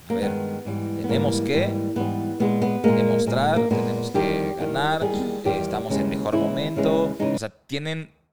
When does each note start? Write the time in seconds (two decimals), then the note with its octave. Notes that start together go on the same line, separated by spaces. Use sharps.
0.10 A#3
0.22 G2 D#3 G#3 B3
0.65 G#2 E3 G3
1.04 B3
1.09 G#2 E3 G3 A#3
1.53 G#2 E3 G3
1.96 G#2 E3 G3 B3
2.40 A#2 G#3 B3
2.62 B3
2.84 A#2 G#3 A#3
3.26 A#2 G#3
3.56 A#3
3.71 A#2 G#3 B3
4.14 E2 D#3 G3 G4
4.58 E2 D#3 G3
5.01 E2 D#3 G3 G#4
5.45 E2 D#3 G3 G4
5.89 D#2 C#3 E3 G#3
6.32 D#2 C#3 E3 G#3 E4
6.76 D#2 C#3 E3 G#3
7.19 C#3 E3 G#3 D#4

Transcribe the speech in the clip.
A ver, tenemos que demostrar, tenemos que ganar, eh, estamos en mejor momento, o sea, tienen